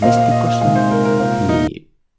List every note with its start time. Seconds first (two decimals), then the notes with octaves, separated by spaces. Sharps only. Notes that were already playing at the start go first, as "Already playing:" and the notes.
0.02 A#2 A#3 F4 C5 D#5 F5
0.17 F5
0.31 D#5
0.46 F5
0.61 C3 D#3 G#3 F5
0.75 C5
0.91 A#4
1.05 A#4
1.20 A#2 A#3 F4 C5 F5
1.49 D#4